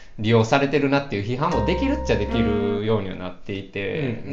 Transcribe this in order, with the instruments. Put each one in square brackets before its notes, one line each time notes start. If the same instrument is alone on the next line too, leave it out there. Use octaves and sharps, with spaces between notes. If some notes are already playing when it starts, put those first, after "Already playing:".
[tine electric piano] C2 C5 A#5
[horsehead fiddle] A#3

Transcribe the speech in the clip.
利用されてるなっていう批判もできるっちゃできるようにはなっていて、うん。